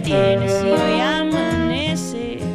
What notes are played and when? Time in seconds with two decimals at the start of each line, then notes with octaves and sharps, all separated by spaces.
0.11 G3
0.41 G3
0.72 D#4
1.33 E4